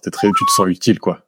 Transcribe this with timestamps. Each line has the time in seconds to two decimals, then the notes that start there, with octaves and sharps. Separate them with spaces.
0.18 G5
0.25 A#5
0.33 E6
0.41 C#6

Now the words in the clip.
T'es très, tu te sens utile quoi.